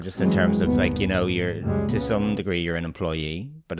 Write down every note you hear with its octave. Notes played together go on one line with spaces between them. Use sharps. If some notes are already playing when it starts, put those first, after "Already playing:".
E3 F#3 G#3 C4
G1 D#2 A#2 B3
G#1
C#2 F#2 G3 G#3
A#2 C#3 B3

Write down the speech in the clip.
Just in terms of like you know, you're to some degree you're an employee, but